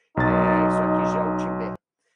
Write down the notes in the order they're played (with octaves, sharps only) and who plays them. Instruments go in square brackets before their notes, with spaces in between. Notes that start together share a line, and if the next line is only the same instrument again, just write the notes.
[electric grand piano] B1 A6 [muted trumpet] D#4